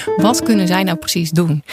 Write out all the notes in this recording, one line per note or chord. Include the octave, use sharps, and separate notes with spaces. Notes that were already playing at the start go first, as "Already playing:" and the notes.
A4
D#4
E4
E4
D#4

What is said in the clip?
Wat kunnen zij nou precies doen?